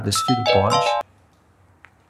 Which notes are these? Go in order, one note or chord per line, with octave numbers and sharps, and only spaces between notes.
E6
F#5
B4 D5 D#5 G#5
F5 A5 C6 E6
D5 G#5